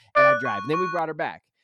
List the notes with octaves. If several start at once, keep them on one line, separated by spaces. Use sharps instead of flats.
D5 F#6
C#6
C#6